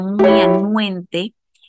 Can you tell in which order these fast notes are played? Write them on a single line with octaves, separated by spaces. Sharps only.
G4 C#5 E4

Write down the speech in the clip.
muy anuente